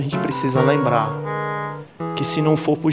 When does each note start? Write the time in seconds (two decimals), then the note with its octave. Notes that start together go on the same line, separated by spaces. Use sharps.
0.12 C#3 F#3 A3 F4
0.31 C3 B4
0.55 D3 A#4 B4 C#5
1.25 G#3
2.00 E3 G#4